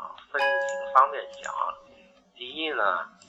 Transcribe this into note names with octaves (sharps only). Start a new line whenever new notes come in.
C#5 G#5 B5 G#6